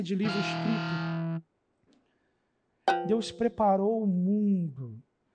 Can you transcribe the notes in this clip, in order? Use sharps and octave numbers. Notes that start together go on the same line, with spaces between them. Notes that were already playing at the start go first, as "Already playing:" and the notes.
E3 F5
F3 B4 G5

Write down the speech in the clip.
de livro escrito, Deus preparou o mundo